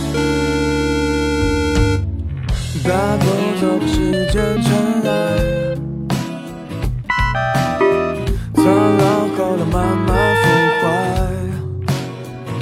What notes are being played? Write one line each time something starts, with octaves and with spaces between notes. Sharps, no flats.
D4 A#4
C#3
F#3
D#4
D#4
D5
A4
A#3
C5
B5 C6 E6 F#6
D5 E5 G5 D#6
F4 G4 D#5
D#4 G4
G#3 E4
A#4 A5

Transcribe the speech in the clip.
带不走的时间尘埃，苍老后来慢慢腐坏。